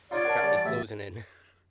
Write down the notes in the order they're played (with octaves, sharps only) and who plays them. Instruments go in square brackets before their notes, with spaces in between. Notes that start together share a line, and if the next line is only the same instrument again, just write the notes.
[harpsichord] C#4 D#4 F4 [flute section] C#5 D5
[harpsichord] A#4 [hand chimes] F#5 A5
[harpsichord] G3 [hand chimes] A6
[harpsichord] A1 E5